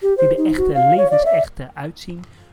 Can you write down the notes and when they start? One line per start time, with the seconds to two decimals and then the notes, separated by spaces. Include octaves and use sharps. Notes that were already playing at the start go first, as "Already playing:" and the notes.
0.02 G4
0.17 C5
0.37 D#4
0.57 F#4
0.74 F5
0.98 C#5
1.11 D5
1.25 E5